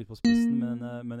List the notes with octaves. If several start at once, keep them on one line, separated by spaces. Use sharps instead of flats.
A#3